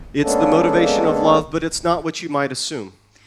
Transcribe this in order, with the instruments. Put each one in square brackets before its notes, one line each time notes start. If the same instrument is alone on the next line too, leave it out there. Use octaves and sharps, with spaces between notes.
[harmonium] G#3 A#3 B3 C#4 D4 A4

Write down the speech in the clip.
It's the motivation of love, but it's not what you might assume.